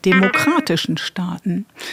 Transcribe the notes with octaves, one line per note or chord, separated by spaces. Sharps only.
C4
B3
D#4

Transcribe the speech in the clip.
demokratischen Staaten.